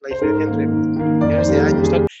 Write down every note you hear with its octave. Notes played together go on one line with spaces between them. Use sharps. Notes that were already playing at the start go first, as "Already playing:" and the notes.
C5
G#2 A#4
D#3 A#3
G#2
D#3 A#3
F2 D5
C5
D#3 G3 A#3
A#4
F2 G4
G#4